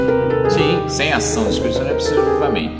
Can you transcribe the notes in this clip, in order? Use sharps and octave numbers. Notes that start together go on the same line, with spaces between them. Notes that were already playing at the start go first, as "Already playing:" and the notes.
Already playing: B4
A#4
A4
G#4
G4
G#4
A4
B4
C5
B4
A#4
A4
G4
G#4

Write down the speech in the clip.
Né? Sim. Sem ação do Espírito Santo não é possível avivamento.